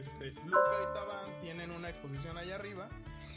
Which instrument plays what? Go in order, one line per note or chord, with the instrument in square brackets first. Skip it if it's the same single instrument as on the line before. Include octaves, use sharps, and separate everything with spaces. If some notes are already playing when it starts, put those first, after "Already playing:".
[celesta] C5 D5 B5 C6 E6 F#6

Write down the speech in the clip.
Este, Luca y Taban tienen una exposición allá arriba.